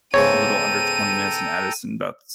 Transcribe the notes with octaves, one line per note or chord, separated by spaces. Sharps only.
E2 G#2 C#3 A4 C#5 G5 A#5 D#7